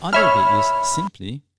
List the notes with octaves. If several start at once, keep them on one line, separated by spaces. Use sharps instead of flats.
C#5 E5 B5 F6